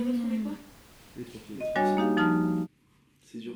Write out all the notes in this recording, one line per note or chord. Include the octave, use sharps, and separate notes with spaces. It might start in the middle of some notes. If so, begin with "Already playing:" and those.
D#5
G3 D4 F#4 C#5 G#5 A6
A#3 D#4 G4 F5
F3 D#4 A5 F6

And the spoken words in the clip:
on va trouver quoi? Les trois films. Les trois films. C'est dur.